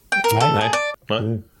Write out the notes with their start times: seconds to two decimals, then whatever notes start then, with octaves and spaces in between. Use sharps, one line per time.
0.12 G5
0.24 A#4
0.40 A4
0.61 G#4
0.73 D5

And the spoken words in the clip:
Nej. Nej. Nej?